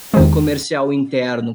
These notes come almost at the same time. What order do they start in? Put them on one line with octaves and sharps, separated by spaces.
G#3 D#3 E2